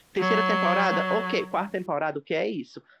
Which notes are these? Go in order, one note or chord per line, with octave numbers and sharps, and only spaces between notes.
F#3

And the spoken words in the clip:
Terceira temporada, ok. Quarta temporada, o que é isso?